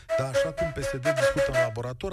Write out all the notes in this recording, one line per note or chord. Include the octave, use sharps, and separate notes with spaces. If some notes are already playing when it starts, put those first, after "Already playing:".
E5
C#5
E5
C#5
E5
E5
C#5
C#5
E5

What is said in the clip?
Dar așa cum PSD discută în laborator,